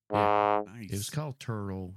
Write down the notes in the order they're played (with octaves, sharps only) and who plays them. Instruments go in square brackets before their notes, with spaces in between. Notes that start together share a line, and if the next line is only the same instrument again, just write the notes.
[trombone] G#2